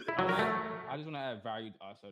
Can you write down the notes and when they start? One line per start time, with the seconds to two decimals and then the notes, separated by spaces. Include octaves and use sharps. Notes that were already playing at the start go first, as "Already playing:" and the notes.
0.08 E4
0.19 F#3
0.29 A#4
0.39 A3